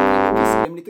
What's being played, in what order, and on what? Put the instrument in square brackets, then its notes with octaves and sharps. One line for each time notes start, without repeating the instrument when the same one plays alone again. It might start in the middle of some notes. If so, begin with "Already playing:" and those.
Already playing: [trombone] G2 [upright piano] G3 C4
[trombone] A2